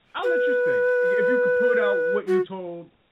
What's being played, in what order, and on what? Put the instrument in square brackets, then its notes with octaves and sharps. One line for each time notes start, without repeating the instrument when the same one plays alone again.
[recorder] B4
F#4